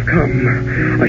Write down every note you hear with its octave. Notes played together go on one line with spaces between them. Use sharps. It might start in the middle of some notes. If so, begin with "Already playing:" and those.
C#3 F#3 C#4
D#3 F#3 B3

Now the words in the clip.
have come. I